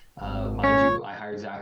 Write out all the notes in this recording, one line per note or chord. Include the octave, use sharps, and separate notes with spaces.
G#1
C#4 C#5